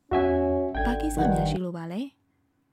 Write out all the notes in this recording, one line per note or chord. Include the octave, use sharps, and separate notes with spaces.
E2 C#4 F#4 E5 G#5
G#1 D3 G5 G#6
G2 D#3 F#5 G5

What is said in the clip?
ဘာကိစ္စများရှိလို့ပါလဲ